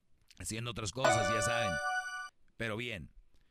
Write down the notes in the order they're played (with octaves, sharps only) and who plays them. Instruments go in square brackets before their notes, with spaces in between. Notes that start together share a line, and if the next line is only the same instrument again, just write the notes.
[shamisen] E4 D#5 [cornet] D5 [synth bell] F#5 D6 F#6